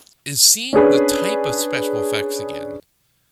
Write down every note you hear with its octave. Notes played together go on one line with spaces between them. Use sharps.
C#4 D4 G#4 B4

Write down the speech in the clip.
is seeing the type of special effects again